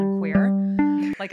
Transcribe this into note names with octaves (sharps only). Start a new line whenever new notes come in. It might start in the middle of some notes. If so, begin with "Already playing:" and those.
Already playing: G3
G3
D4